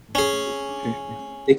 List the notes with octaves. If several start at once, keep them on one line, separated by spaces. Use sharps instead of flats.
C#4 G#4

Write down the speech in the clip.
Sí, sí. Es